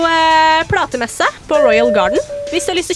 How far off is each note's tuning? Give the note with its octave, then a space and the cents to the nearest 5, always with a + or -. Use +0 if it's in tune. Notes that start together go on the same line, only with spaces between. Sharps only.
D5 +40
D5 -35